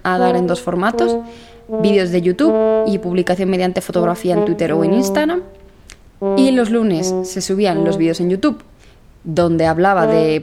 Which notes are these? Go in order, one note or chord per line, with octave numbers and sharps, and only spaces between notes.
B3
A#3
A3
A3
A3
G#3
G3
G3
F#3
G3
A3